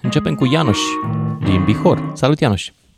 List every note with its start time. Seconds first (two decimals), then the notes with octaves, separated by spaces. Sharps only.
0.05 G#3
0.41 F4
0.65 D#4 F#4 A#4
1.03 A2 D#3
1.43 D3 D#3 F#3 C4 D4 D#4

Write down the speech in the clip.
Începem cu Ianoș din Bihor. Salut Ianoș!